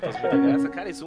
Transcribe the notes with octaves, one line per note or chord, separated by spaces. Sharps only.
F#5
A#4
C#4